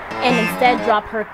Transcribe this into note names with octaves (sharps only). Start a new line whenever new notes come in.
A2
F3
F#2
G2
G#2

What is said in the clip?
and instead drop her